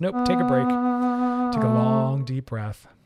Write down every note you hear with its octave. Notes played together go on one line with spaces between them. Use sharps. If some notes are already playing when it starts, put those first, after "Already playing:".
B3
A3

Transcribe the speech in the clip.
Nope, take a break. Take a long, deep breath.